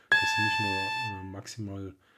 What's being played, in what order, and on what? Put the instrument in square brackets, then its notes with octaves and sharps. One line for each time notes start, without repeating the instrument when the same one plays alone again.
[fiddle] A5 [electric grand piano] G#6